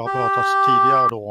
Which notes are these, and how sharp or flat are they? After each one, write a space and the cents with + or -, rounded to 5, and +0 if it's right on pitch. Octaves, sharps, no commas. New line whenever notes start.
G4 -5